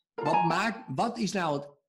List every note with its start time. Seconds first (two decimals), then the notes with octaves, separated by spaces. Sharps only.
0.18 A#4 A#5
0.21 F4 A5
0.33 G#5 A#5
0.50 G5 A5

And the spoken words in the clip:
wat, maakt, wat is nou het,